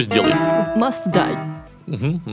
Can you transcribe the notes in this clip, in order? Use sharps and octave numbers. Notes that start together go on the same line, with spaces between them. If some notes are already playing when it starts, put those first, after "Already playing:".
A#3
D#4
G#2 E3 G3 E4
C3 D#3 G3